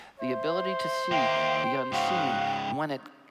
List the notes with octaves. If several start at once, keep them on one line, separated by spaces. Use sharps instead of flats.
C5 E5
D#2 A#3 E5 G5
G#2 C#3 F#4 F5 G5